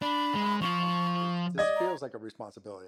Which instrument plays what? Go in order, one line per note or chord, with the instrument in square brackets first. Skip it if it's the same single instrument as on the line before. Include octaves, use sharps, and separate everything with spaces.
[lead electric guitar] D4 [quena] B5
[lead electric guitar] G#3
[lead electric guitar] F3 F4 [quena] C#6
[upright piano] D5 D#5 G#6
[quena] A#5